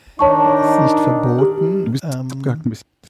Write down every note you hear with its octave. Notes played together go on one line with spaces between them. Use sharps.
D#3 D4 D#4 C#5 A5 C#6
G4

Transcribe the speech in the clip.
Ist nicht verboten. du bist ähm, ein bisschen